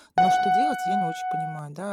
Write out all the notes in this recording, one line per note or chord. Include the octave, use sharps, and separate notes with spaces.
F#5